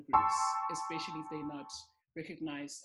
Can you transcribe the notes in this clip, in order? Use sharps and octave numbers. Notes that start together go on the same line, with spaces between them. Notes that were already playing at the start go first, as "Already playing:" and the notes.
G5 A5 C6 C#6 E6